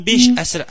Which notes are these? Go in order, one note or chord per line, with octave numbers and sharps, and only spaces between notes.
B3